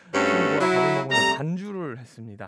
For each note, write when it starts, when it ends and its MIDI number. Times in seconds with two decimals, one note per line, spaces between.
0.14 0.55 43
0.14 0.55 57
0.14 0.55 60
0.14 0.55 61
0.14 0.55 66
0.14 0.55 69
0.60 1.01 54
0.60 1.01 64
1.10 1.33 48
1.10 1.33 55
1.10 1.33 57
1.10 1.33 82